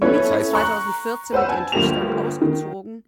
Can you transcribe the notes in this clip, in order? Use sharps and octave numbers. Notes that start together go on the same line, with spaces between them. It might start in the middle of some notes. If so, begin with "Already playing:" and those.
B3 C#4 E4 A4 B4 C#5
A#5 C#6 F#6
B4 C5 F#5 E6
G#5 A5
G1 D2 F3 A#3 G4 F7
D#3